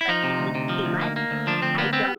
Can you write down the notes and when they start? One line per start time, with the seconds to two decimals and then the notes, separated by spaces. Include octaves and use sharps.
0.01 E4
0.08 F3 D#4
0.23 C3
0.39 D2
0.55 C3
0.69 F3
0.85 D2
1.01 A#3
1.16 A#3
1.31 D2
1.47 F3 D4
1.62 D2 C4
1.78 A#3 B3
1.93 B3 C4